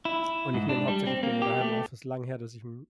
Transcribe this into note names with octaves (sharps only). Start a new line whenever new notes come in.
E4
G#2
D4
G3
C4
A#3
G4
A3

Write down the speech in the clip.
und ich nehme hauptsächlich bei mir daheim auf, es ist lang her, dass ich in